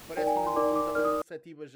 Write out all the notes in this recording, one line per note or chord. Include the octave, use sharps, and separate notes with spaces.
D#4 A#4 D5 G5
G#5
A#5
C6
D#4 A#4 D5 D6
D6
D#4 A#4 D5 F6
D#6